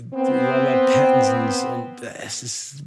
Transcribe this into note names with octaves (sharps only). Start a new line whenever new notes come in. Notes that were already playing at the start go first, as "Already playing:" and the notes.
B3 C4